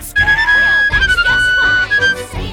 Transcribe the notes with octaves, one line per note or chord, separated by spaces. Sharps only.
G#6
G#6
A6
G#6
G#6
G6
F#6
F6
F#6
G#6
G6